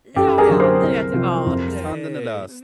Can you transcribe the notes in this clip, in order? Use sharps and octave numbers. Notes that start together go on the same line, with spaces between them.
F#2 G4 A4
G#4 A#4
D3 F#3
A#4 C5
C2
C3 F3
F2